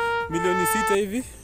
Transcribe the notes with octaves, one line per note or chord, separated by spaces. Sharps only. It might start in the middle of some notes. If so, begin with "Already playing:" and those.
Already playing: A#4
A4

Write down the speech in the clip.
milioni sita hivi